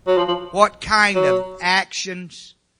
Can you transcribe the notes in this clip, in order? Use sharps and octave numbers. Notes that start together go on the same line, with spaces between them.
F#3
F3
F3
F#3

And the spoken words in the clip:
What kind of actions,